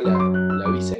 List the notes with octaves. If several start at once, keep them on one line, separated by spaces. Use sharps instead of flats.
F#2 F#3 E6
C6
D6
F#6
E6
F#2 F#3 D6